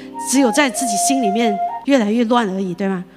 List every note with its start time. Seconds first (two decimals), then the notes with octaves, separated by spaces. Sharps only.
0.14 A#5
0.35 G#5
0.54 D#5
0.75 F5
1.69 A#5